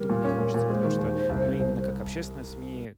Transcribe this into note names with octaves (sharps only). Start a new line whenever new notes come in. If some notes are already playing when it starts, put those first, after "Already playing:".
Already playing: G3 A#4
A#2
C#4
A#2
A#2
G#3 C5
D#3
D#2
D#3
C2
C2
C2